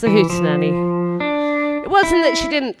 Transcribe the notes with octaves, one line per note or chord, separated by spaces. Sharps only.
E3
F3
D4
E4